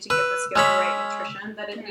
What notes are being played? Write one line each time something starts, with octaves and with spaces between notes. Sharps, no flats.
B4 E6
G#3 C#5 B5 E6 F6 B6